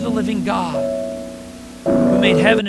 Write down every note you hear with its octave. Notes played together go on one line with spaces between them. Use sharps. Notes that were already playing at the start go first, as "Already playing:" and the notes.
Already playing: F#2 E3 B3 C#5
C#5 E5
F#2 C#3 E3 G3 B3 C#5 E5
B4 D5
A4 C#5
A4 C#5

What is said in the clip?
the living God who made heaven